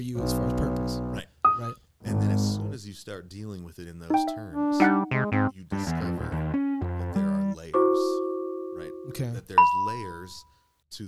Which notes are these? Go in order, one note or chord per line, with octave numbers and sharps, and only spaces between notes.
B1
D#6
G#1
D#4 G5
E5
D4
G3 D#4 F#5 F#6
C3 G#3
G#2 C4
G2
E2
F2
D#1
D#2
C#4
F2
G3
E4 F#4 C5 C#6 D6
B5